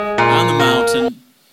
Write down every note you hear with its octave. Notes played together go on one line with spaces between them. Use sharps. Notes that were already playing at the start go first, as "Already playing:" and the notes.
Already playing: G#3
A#2
A#3